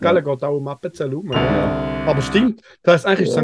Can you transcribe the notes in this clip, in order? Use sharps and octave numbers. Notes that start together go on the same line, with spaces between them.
C2 D3 F7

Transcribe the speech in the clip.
Gallen geht auch um Appenzell rum, ja. Ja. Aber stimmt, das heißt eigentlich ist Ja.